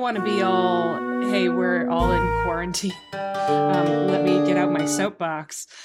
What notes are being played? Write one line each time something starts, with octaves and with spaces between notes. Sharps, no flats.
A#2 F#4
B3
A1 A#4
B5
G3
G4
D3
F#4
A#3
D4
G#4
F#5